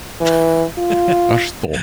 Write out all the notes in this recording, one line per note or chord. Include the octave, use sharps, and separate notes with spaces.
E3
F4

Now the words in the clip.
А что?